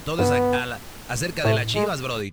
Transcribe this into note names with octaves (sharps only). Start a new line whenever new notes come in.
G2 B3
A2 A3
G#3